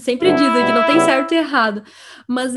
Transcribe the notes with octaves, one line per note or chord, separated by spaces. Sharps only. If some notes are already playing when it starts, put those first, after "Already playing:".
G2 D3 F#3 A3 E4
B2 G3 B3
C#3 G3 B3